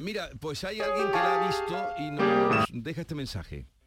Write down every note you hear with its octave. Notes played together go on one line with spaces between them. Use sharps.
G#4 C#5
G4
G4 G#4 F5 G#5 A5 C#6
F5
G3 A#3 G4 G#4
G#1 A2 D#6 E7